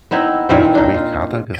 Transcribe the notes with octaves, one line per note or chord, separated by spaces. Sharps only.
B3 C4 D#4 E4
A#2 D#3 E3 C4
D4 D#4
F4